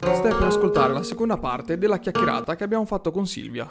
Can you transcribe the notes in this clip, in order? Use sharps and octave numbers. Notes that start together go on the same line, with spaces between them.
F3 F#3
A#3
G#3
A#3
A#3